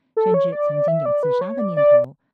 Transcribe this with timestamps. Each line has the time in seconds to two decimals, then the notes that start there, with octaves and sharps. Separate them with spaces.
0.17 A4
0.34 C#5
0.52 D5
0.88 E5
1.06 D5
1.23 B4
1.41 C#5
1.59 D5
1.77 D5